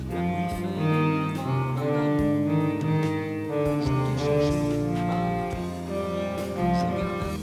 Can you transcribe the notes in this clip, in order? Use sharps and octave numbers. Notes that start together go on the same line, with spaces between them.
F3
D#3
C3
D3
D#3
D#3
D3
C3
D3
F3
G3
F3
G3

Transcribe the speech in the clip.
la pluie fait des miroirs dans la boue. Je t'ai cherché partout, je garde un